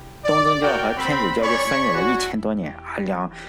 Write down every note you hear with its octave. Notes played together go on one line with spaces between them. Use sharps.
D5
F#4 A#4 G5
C4 B5
C#5 D5 G#5 B5 C#6
F#4